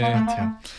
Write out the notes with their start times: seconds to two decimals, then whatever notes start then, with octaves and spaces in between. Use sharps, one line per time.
0.02 A#3
0.15 A3
0.27 A#3
0.40 A3